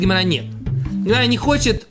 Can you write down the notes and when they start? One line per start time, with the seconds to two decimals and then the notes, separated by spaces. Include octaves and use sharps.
0.05 A2
0.66 A2 C3
0.85 G3 D#4
1.09 A2
1.43 F1 A#1